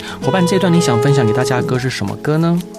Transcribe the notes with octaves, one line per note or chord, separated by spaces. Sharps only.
B2 B4
G#4
D#3